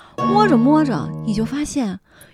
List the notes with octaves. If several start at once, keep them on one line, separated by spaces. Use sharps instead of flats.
D#2 C#5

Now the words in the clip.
摸着摸着你就发现，